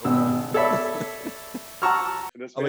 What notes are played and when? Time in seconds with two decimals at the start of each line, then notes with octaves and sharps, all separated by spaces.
0.05 G#1 B2 E6
0.54 A4 C#5 D5 E5 B5
1.82 F#5 A5 A#5 C#6 E6 F6